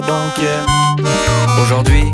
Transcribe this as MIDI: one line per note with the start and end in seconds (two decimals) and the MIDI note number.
0.01 0.62 60
0.67 0.90 78
0.67 0.90 84
1.04 1.43 58
1.04 1.43 62
1.04 1.43 63
1.46 1.68 59
1.46 1.68 86